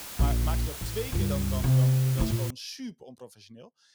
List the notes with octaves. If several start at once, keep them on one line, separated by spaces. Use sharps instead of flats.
A#1 D3
A1
C#2 G2
C3
A3 E4
A#2